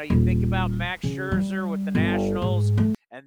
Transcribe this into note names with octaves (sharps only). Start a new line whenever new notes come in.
D#1
C#3
G3
G1
G#2
A3